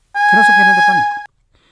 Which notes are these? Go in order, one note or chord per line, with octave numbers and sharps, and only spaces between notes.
G#5